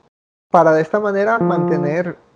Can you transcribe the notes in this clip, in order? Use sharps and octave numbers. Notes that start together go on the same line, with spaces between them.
F3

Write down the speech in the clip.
para de esta manera mantener